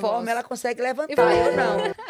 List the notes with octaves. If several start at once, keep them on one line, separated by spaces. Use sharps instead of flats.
F3 B4
F3 G3